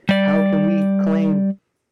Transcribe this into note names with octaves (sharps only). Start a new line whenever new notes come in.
G3 D5